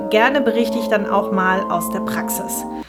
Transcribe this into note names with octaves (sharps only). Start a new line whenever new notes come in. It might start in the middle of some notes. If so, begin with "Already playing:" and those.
Already playing: C#3 D#4 A#4 A#5
A3
C#3
A3
A2 C5 C6
A2
C#5 C#6
A2
A3 C5 C6
A2 C5 C6
A3 C5 C6
C3
A#3
C3
D#3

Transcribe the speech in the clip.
Gerne berichte ich dann auch mal aus der Praxis.